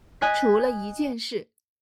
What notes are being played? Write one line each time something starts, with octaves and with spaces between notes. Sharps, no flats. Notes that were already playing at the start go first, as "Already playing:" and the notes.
D#5 G#5 F#6 B6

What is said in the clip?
除了一件事，